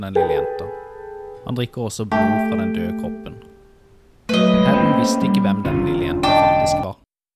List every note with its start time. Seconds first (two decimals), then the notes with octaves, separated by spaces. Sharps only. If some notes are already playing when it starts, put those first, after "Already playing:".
0.15 G#4 A4 B4 G5
2.12 A3 G4
4.29 F#3 A3 B4 D#5
4.54 G#3
4.73 A3 A#3 C4 C#4 C5 G5
5.22 G3
5.65 E1 D3 C#4 F4
6.23 D4 D#5 G5 A5 D6